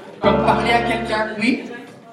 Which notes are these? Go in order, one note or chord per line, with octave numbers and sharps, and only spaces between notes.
C#2 A3 A#3 F4 B6